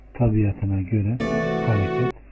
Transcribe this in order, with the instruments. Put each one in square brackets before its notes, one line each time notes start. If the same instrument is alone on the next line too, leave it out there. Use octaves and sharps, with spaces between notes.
[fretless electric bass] C3 E3 [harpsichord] A3 D5 [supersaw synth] F#4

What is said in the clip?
tabiatına göre hareket